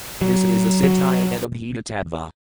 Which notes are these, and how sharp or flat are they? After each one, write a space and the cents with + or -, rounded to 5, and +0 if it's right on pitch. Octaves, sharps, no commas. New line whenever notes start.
F#3 +20
F#3 +5